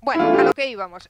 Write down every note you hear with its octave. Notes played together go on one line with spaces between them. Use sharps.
E4
E3 A3 D4 F4
G4